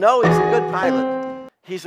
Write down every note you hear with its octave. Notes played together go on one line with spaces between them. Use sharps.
E3 F#4 G#4 D5 A#5
C4